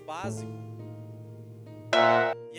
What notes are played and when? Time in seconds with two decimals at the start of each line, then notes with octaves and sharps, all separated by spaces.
0.24 A2
1.93 A#2 A#4 C5 E5 F#5